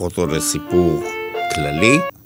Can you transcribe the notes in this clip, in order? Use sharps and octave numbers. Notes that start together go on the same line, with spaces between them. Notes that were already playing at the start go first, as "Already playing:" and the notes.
D4
F4
A4
F5
C#5